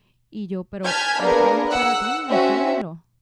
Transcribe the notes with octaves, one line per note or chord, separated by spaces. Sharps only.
G#5 A5 F6 G6 G#6 B6
A#3 B3 D4 G#4 A#4
F#5 E6 F#6
C4 C#4 F#4 E5